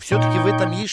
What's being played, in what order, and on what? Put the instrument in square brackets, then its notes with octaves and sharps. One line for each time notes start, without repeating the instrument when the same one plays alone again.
[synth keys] A#2 [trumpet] D#4 [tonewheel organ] C#5 G5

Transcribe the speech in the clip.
все-таки в этом есть